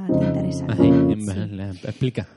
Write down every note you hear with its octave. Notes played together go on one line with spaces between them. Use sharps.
F2 C#3 F3 C4 D#4
F2 C#3 F3 A#3 C#4